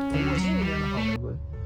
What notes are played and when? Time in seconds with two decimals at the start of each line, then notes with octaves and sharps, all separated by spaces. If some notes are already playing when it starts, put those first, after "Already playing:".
Already playing: C#4
0.14 D3
0.37 F#3
0.61 G3
0.97 A3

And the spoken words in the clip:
我心里面的好玫瑰，